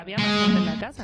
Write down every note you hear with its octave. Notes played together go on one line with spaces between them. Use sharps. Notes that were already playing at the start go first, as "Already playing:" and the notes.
G#3